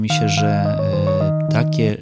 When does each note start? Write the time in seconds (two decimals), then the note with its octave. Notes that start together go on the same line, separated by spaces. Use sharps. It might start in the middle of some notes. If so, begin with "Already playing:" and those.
0.10 D#3 F5
0.37 D#3 F5
0.65 G#2 D#5
0.79 C#5
0.93 D#3 C5
1.07 C#5
1.21 D#3 D#5
1.49 D#3